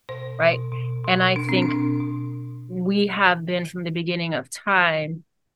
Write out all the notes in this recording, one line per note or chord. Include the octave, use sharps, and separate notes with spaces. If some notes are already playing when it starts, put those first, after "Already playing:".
B2 C5
B2
B2
B2
B2 D4
C4
D4
B2
B2